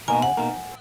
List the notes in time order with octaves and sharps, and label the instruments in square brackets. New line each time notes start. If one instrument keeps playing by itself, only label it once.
[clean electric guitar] B2 A#3 D#4 A#4 [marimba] G#5
[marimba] F#5
[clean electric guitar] B2 A#3 D#4 A#4